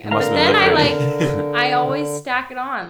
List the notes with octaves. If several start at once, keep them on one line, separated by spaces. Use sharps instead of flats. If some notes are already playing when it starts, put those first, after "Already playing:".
D3 A#4 F5 A#5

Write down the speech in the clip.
It But then been I like. I always stack it on.